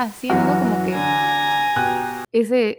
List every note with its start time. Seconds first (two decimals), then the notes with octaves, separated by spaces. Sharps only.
0.30 F#2 E3 F#3 F#4
0.95 D3 D4 G#5 A#5
1.76 B2 G4 F#6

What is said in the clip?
haciendo como que ese